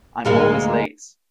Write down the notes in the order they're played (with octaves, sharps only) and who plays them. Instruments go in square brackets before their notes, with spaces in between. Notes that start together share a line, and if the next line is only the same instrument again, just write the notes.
[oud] D2 G#3 A#3